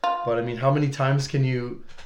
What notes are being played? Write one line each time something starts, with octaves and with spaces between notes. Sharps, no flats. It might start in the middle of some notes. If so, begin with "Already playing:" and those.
F4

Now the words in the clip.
but I mean, how many times can you,